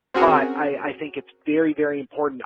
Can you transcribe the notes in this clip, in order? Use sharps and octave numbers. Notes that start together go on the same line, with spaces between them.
C4 C#4 F#4 G#4 A#4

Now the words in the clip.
but I, I think it's very, very important.